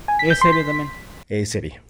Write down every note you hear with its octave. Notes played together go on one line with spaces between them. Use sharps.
G#5
B6
G6
C6
B6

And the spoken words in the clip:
Es serie también. Es serie.